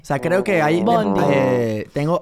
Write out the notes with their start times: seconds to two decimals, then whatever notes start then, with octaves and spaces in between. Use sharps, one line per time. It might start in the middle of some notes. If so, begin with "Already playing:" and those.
0.17 B2
0.45 A2
1.03 G2